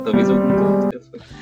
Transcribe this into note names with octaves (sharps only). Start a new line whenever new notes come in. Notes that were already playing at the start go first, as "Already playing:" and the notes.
Already playing: C4
G3
G3
G#3